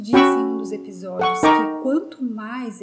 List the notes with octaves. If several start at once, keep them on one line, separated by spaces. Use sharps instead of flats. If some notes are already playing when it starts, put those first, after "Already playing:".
C#4 F#4 G5 B5 C#6 E6
A4 F#5 C#6
D#4 A#4 G5 A#5 C#6 D6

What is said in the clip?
disse em um dos episódios que quanto mais